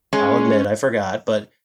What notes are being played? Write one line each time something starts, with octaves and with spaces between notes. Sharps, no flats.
G#3 C#4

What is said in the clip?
I'll admit I forgot, but